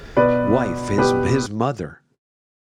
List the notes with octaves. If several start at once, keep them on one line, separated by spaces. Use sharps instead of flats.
B2 B4 D5
B2 G4 B4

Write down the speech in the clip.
wife, his his mother.